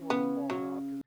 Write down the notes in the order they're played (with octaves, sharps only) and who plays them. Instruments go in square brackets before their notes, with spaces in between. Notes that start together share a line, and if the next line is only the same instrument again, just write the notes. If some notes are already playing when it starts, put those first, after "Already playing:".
Already playing: [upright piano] E3 C#4
[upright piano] C#3 [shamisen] B3
[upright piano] C#3 [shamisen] F#3